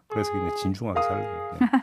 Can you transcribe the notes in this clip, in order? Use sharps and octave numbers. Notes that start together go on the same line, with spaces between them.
G#4
G#4 A#4 F5 D#6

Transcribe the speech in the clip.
그래서 그냥 진중하게 살래요. 네.